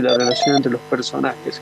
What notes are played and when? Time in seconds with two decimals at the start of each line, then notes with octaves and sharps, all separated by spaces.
0.09 D5
0.20 F#5
0.31 E5
0.42 F5